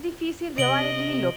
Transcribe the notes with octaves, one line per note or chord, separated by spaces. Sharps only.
C3 D#5 D7 F#7 G7